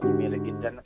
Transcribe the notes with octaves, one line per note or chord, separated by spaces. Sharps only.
G#2 D3 F#4 G4